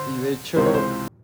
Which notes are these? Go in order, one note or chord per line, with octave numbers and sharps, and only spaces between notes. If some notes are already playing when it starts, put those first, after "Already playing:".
Already playing: D3 C5
C#2 C3 E3 G#3 C5
C#5
C5